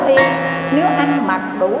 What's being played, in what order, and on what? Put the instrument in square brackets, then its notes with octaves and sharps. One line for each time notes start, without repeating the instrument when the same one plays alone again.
[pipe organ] E3 [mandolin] F5 A#5 C#6 [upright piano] A#6